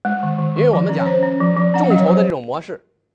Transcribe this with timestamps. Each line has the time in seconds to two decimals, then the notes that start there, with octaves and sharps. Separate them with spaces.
0.05 G#3
0.23 D#3
0.39 D#3
0.56 D#3
0.73 F3
0.89 C#4
0.99 C#5
1.06 C#4 C5
1.23 C#4
1.40 F3
1.57 F3
1.74 C#4 F#5
1.84 F5
1.90 F#3 D#5
1.99 C#5
2.08 F#3 C5